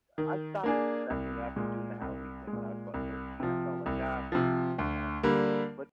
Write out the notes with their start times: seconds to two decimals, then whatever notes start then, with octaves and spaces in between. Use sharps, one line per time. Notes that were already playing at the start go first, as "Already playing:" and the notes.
0.18 D#3
0.63 A#3 D4 G#4
1.10 C2
1.56 A#2 G#3
2.01 C2
2.47 G#3
2.53 A#2
2.94 C2
3.40 C3 F3
3.86 C2
4.32 C3 F3
4.78 D2
5.23 D3 G3 A#3